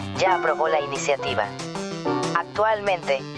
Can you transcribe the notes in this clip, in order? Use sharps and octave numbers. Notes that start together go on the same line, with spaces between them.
F4 G4 F#5
C#5
B4 F5
D4 F#4 A#4 D5 A5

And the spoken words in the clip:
ya aprobó la iniciativa. Actualmente,